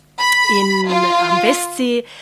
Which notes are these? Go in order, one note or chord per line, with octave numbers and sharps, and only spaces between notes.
B5
F4